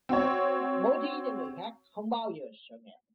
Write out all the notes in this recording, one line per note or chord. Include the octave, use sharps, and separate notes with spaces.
C4 F#4 C#5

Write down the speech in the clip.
mà bố thí cho người khác không bao giờ sợ nghèo.